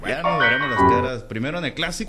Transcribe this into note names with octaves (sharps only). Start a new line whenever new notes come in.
D5 F5 A#5 C#6
F#6 G6 A#6 B6 C#7
C#6 A#6
G1 F#2 C#4 G4 B5
B3